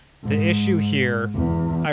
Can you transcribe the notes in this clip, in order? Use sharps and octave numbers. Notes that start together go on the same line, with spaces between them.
G#2
E2